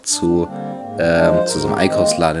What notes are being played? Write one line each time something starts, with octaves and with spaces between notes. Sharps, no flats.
G2 D4
D3 G3 A#3 C4
G#2 A#3
C4
F3 G#3 D4
C5
G#2 A#4
G4
D#3 G#3 C4
A#3